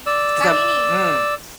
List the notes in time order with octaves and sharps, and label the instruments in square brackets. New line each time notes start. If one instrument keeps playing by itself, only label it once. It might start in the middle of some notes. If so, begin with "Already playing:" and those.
[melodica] D5 E6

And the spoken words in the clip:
kita kali ini? hmm,